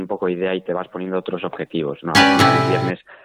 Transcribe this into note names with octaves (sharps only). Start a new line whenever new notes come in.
C#4 G4 B4 D5
A2 C3 E4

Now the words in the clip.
un poco de idea y te vas poniendo otros objetivos. ¿no? Al final el viernes